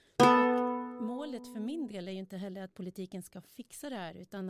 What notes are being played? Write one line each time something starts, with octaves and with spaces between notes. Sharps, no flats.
B3 A4